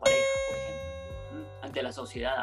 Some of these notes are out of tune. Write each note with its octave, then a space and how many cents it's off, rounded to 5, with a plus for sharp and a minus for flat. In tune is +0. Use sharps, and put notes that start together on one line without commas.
C#5 -40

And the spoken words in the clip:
pareja, por ejemplo, ante la sociedad